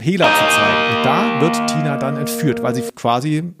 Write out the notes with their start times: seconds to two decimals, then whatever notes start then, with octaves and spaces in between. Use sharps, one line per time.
0.24 A#3 D#4 D#5